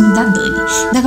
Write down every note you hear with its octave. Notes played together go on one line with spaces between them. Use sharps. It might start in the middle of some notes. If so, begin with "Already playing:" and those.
Already playing: E4 F#6
A4
A4
E4
A4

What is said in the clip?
muito da Dani. Daqui